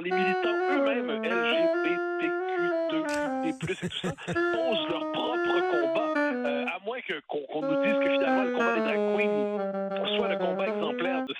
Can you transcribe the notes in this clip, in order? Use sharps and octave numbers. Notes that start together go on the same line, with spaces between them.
F#4
F4
F#4
C#4
B3
A3
A#3
E4
F4
F#4
F4
E4
D#4
D4
C4
F4
E4
D#4
D#4
F4
F#4
F4
E4
D#4
D4
B3
C#4
C4
B3
A#3
A3
G#3
G3
G3
G3
G#3
G3
F#3
G3
A3
G#3
B3
C4